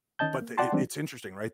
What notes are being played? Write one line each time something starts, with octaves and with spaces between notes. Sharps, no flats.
D#3 C#4 D#5 A5 G6
A#3
D5 F#5 G5 A5 C6
E3 G3 G#3 C4 D4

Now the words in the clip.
But the, it, it's interesting, right?